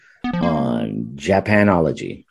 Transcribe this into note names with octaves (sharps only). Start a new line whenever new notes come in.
B3
F3
A#3